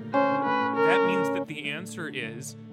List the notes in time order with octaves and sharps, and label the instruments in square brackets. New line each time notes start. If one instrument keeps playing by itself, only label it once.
[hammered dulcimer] C#4 [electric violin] C5
[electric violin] B4
A#4